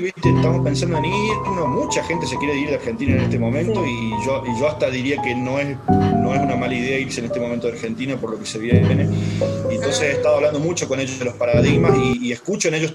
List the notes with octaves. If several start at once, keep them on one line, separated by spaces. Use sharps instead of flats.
C2 C3 F3 B5
A#5
B5
C6
B5
B5
A5
A#5
B5
A#1 A#2 F3
B5
A#5
A5
G#5
G#1 G2 D#3 G3 F#5
F5
F5
D5
G#1 G#2 E3 G3
C#5
C5
C5
B4
C2 A#2 F3 A4
G#4
G4